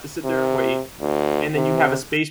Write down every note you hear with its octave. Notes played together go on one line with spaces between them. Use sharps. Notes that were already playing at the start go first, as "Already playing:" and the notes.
C3
D2
C3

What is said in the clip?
to sit there and wait. And then you have a space